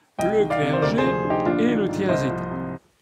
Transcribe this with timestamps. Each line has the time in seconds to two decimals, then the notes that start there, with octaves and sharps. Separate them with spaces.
0.19 C2 D#5 G5
0.40 D#3
0.50 D5 F5
0.62 C3
0.73 C5
0.82 D2 A#4 D5
0.98 G#4 C5
1.04 F3
1.25 D3
1.30 D#4 G4
1.46 A#1 D4 F4
1.67 D#3
1.88 G#2
2.09 C2 C5 D#5
2.30 F3
2.51 C3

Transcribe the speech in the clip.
le clergé et le tiers-État.